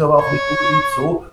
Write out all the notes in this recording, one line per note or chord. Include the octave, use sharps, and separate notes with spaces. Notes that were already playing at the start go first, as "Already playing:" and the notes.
C#5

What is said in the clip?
aber auch nicht unbedingt so,